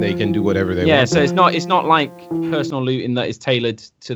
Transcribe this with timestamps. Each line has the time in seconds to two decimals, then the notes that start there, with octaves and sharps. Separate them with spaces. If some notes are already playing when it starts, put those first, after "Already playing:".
Already playing: F3
0.24 E3
1.12 F3
2.31 E3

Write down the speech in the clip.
they can do whatever they yeah, want. Yeah, so with it's not it's not like personal loot in that is tailored to